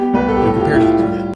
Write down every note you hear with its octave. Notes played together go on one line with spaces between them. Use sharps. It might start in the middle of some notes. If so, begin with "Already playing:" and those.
Already playing: G3 B3 G4
C2 B4
A4
G4
A2 A4
F4
G4
A2 E4
F4
G3